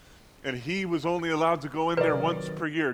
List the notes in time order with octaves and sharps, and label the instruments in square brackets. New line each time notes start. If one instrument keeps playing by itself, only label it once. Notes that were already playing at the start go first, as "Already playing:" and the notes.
[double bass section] C3 D#3 F#3 [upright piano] A#4 D5 [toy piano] B4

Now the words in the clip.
and he was only allowed to go in there once per year.